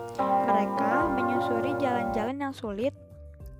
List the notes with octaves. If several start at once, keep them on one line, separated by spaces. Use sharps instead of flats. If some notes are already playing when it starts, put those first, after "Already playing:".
Already playing: A#2 A#3
G3 C4
G3
A#2 C#4
F4
G3 G4
F4
A#2 F4
A#2
G3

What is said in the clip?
Mereka menyusuri jalan-jalan yang sulit